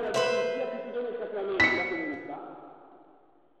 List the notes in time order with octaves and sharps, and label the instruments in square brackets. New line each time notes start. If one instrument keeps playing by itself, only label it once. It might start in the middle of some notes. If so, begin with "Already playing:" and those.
[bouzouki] B4 C5 E5
[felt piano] B6 C#7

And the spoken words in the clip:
la liturgia, chi ti dona i sacramenti? La comunità.